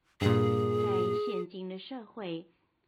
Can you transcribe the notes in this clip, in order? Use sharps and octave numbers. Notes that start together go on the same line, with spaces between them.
G2 A#2 G#4